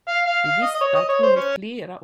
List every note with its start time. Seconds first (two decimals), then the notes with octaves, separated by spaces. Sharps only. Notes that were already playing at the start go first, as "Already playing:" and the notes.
0.08 F5
0.26 F5
0.45 F5
0.63 D#5
0.74 D#5
0.81 C#5
0.95 D#5
1.09 C#5
1.23 C5
1.36 C#4